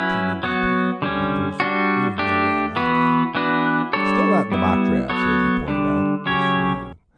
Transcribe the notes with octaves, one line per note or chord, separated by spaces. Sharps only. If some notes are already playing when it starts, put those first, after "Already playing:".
Already playing: F#3 C#4 E4 B4
F#3 B3 F#4
D3 G3 C#4
G3 D4 F#4
A3 D4 G4
E3 B3 F#4 B4
E3 B3 D4 F#4 B4
G3 D4 A4 C#5
G3 B3 E4
F#3 B3 F#4 A4 C#5
D3 G3 D4
C#3 F#3 C#4 G4 C#5